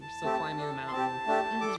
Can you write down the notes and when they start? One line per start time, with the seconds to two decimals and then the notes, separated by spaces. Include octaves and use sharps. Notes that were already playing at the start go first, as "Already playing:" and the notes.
Already playing: A5
0.23 A3 C4 G4
0.58 D4 A4
0.88 C6
0.92 C4 G4 A5
1.27 A3 D4 G4
1.61 A4 D6